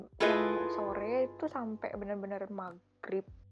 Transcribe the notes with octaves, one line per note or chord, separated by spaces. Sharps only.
E4 F4 G#4 A4 B4 D#5